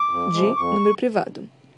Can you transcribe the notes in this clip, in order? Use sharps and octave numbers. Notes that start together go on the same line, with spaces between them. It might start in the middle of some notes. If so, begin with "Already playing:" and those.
Already playing: D6
F2
C3 F3 G#3
F2 C#6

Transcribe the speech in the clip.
De número privado.